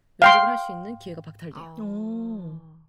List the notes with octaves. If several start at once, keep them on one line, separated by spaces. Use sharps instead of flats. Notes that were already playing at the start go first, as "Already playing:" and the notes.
F5 G5 C6